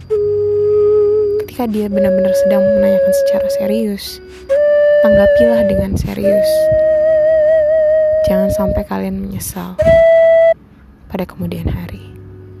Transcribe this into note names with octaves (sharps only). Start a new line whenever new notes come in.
A4
G#4
C#5
C#5
D5
D5
D#5
D#5
E5